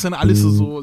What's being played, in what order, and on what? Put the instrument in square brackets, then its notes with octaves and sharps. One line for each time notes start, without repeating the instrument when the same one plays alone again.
[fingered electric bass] G#2